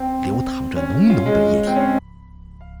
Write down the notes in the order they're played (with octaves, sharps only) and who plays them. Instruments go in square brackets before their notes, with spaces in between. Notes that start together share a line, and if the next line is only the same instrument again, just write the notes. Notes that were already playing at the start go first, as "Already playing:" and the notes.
Already playing: [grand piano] C4
C#4
F4
G#3
C4
C#4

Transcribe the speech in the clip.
流淌着浓浓的液体。